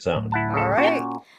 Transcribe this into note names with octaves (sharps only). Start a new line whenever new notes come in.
D2 A2 F#3
E4 F#5 A5
C#3 A4
A#2 C#4 F#4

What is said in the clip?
sound? All right.